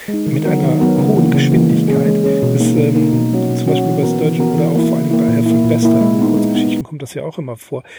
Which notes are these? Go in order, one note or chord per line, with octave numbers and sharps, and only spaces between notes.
G#3
D#4
D#3
F#3 B3 F#4 A#4
D#3
F#3 B3 F#4 A#4
C#3
E3 A#3
C#3
E3 A#3
G#3
C#4 G#4
G#3
C#4 G#4
B2
A#3 D#4
B2
A#3 D#4
B2
F#3 C#4 F#4
B2
F#3 C#4 F#4
E3
B3 F#4 A#4
E3
B3 F#4 A#4
E3
A#3 E4
E3
A#3 E4
A#2
A#3 E4
A#2
A#3 E4
G#3
B3 D#4
G#3
B3 D#4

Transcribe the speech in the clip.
mit einer hohen Geschwindigkeit. Das ähm, zum Beispiel bei Sturgeon oder auch vor allen Dingen bei Alfred Bester in den Kurzgeschichten kommt das ja auch immer vor.